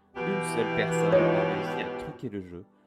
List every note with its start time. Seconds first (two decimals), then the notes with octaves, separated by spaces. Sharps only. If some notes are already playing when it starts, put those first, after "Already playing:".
0.16 B2 E3 G4
1.12 G#2 F3 D#4 C#5